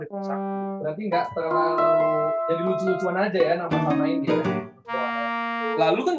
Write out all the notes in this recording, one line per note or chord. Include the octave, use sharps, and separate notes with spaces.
G3
B5
F4
E5
C6
D#6
F5
F#4
D#2 D#3 E3 D4 A5
C#4 D#4 D#5
F3 D#4 G#4 A#4 B4
A2 F#3 A#3 D4 G4
A#3
A4